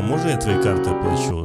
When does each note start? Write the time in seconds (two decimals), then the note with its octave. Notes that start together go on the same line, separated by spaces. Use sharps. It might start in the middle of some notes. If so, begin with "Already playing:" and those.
Already playing: C2
0.12 A#3 G4
0.30 A#3
0.49 C#3 F#4
0.67 F#3
0.86 G3 G4
1.05 C3 G#4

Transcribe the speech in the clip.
можно я твоей картой оплачу?